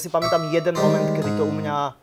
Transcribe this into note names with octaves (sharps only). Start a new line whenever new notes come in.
E5 C#6 D6
D#3 G3 G#3 G4 C5
G#2 G#4